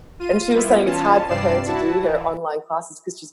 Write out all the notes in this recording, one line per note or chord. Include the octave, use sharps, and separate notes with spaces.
F4 D#7
G3 B3 E4 F4
E3 C#4 F4 A5
G2 C3 G3 D5 C7 E7
E4 F#4 A5
E3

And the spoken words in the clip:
and she was saying it's hard for her to do her online classes because she's